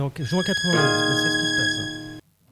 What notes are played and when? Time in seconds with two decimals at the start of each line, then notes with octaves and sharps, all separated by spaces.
0.18 G#6
0.73 A#2 D#3 G#4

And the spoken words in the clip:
en juin 91, on sait ce qui se passe. hein.